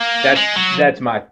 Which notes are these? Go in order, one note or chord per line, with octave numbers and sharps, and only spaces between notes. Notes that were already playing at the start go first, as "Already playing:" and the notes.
Already playing: A#3
G#3
F#3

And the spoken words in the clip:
that's that's my